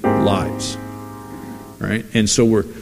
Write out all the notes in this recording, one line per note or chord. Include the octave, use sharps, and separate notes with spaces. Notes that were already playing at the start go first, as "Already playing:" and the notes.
G#2 G#3 A#3 C4 E4 G4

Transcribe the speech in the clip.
lives. Right? And so we're,